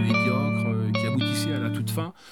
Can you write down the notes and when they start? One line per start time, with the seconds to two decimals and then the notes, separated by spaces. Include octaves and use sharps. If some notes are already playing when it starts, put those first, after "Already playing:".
Already playing: A2 F#3 A3
0.10 C#5
0.14 D5
0.95 C#5
1.21 D4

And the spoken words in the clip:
médiocre, qui aboutissait à la toute fin.